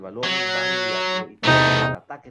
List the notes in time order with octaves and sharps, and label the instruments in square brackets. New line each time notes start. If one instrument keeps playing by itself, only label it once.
[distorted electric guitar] F#3
[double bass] E2 C3 [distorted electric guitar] A3 B3 [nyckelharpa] D#4